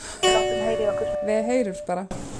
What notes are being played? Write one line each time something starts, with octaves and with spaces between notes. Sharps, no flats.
F#4 D5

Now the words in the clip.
við látum heyri okkur. Við heyrums bara.